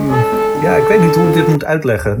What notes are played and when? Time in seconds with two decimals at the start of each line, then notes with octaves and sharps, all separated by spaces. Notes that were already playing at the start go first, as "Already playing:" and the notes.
Already playing: G#3
0.09 C#4 A4
0.32 G#3
0.55 D3 A4
0.77 D3
1.00 D3
1.23 F3